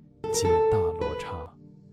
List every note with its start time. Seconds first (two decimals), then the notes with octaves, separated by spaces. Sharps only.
0.24 A4
0.34 A#4
0.45 A4
1.01 B4